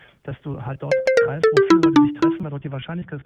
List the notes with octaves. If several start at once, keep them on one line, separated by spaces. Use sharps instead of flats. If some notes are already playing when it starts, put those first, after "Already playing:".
C5
C5
A#4
A4
G4
E4
E4
D4
E4